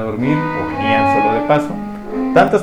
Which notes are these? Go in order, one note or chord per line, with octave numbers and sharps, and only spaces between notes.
D#4 B4
C#4 G#5
D4
G#3
C4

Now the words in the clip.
dormir o venían solo de paso, tantas